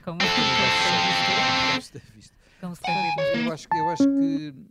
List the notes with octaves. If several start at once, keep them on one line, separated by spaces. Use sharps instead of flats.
C4 A4
F#5 G#5
C#5
A#3
A5
C#4